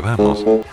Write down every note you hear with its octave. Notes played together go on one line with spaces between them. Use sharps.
G#2
A2